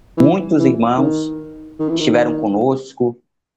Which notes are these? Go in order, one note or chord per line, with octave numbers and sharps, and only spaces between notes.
E3
E3
D#3
D#3
E3
D#3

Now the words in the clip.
Muitos irmãos estiveram conosco,